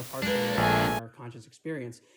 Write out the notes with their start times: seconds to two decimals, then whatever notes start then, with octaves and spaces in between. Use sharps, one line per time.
0.22 G#3 A#3 D4 A4 B4
0.58 A#1 A3 G#5